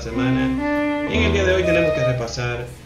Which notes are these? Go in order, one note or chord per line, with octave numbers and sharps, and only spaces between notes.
C4
D4
E2
D#5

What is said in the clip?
semana. En el día de hoy tenemos que repasar